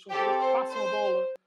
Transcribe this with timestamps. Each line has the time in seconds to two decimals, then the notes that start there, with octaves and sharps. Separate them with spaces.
0.10 C4 G4 A4 G5
0.41 C5
0.70 C5